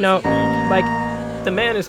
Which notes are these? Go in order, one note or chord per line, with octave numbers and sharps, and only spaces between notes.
A1 A#3 A#5